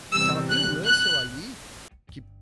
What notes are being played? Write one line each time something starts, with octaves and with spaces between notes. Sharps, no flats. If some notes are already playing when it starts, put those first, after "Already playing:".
E2 C3 E3 G3 E6
F#6
F#6